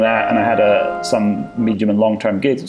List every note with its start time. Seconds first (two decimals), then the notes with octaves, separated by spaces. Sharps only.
0.05 D#5
0.14 G#2 F5
0.60 F3 G#3
1.06 G#2
1.53 F3 G#3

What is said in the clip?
that, and I had a, some medium and long term gigs.